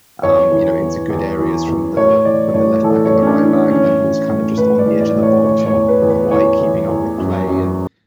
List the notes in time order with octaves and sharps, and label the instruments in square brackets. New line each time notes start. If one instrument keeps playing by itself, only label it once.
[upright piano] E2 C#5
E3
E2
E2
E3
E2
A2 C#5
E3 D5
A2 C#5
E3 A4
C#5
A2
C#4
D4
E3
C#4
E3 C#4
E3
A2
A2 B4
D5
E3
D5
A2
C#5
E3 C#5
C#5
E2
B4
E2
B4
E3 C#5
E3
E2
F#2
F#2